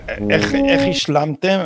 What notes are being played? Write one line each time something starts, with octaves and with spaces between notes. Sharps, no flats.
G#2
C#4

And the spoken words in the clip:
איך, איך השלמתם?